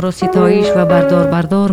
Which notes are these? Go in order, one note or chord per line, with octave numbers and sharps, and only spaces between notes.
F#4
G#3
D5
C#4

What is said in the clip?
را ستایش و بردار بردار